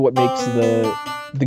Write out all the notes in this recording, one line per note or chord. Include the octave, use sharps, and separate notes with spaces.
C4 C5 G5 D6
B3
B3
D4
D4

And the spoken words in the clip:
what makes the the